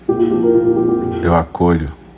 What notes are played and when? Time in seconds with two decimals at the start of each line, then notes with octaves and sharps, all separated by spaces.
0.08 A#2 G4
0.19 F4
0.31 F3 G4
0.43 A#4
0.53 A#2 F4
0.65 F4
0.76 F3 G4
0.88 G4
0.99 F2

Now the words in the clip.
eu acolho